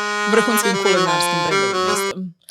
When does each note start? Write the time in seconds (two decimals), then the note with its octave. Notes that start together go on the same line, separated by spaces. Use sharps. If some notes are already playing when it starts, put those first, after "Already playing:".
Already playing: G#3
0.62 A#3
0.73 G3
0.84 G3
0.95 F#3
1.06 F3
1.50 G3
1.73 F#3
1.87 G#3
1.95 G3